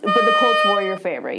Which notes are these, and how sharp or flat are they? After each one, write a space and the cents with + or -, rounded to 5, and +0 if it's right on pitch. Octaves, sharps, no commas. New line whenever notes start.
D#5 -25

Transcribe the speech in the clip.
But the Colts were your favorite.